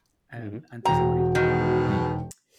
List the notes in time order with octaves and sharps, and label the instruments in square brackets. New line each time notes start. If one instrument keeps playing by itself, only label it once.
[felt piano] E1 G5 [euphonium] F#4 [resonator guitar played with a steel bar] A#5
[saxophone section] G#2 B2 [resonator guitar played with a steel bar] D#3